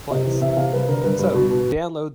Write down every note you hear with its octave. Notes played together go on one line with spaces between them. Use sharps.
C3 D#5
E3
C3 E5
C3 F5
G3 B4
D3 A#4
G2 B4
G2
B2
B2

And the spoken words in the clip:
place. So, download